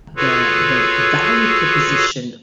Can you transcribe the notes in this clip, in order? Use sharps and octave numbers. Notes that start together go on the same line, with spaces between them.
F4 F#4 G#4 A4 B4 C#5